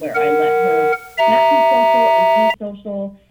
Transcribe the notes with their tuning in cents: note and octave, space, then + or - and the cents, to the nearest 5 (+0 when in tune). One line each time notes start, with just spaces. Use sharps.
A#4 -10 F#5 +10
E5 +0 A#5 +0